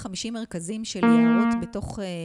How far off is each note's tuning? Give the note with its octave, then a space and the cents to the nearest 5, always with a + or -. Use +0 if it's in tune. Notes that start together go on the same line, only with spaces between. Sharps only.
A#3 -10